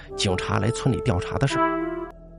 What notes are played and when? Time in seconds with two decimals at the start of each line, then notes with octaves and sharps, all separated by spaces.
0.09 G4
0.26 A4
1.51 E4 G4
1.79 F4